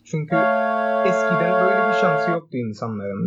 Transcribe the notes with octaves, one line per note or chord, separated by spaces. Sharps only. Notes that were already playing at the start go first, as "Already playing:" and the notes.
A3 C#5 F5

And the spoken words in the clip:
Çünkü eskiden böyle bir şansı yoktu insanların.